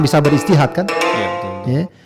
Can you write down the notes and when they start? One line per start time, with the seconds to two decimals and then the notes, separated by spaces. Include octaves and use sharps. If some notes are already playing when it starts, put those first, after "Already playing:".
Already playing: D3
0.25 E3
0.88 E3
1.01 F3